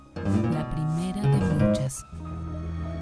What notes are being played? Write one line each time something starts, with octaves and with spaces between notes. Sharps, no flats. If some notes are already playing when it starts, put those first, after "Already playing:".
F#2
G2
A2
A#2
B2
C#3
G2
F#2
G2
G#2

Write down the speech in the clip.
La primera de muchas.